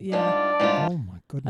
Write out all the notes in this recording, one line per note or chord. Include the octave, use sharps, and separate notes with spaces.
G#2 G3 D4 F4 D5
G#2 G3 D4 F4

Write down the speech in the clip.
yeah, Oh my goodness.